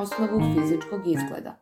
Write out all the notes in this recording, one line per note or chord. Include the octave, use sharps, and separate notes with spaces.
D4 G#4 A#4 C5
G#1 D#3 A#3
D#3 G4 C6
A#4
C#3 G#5 A#5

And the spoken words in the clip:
osnovu fizičkog izgleda.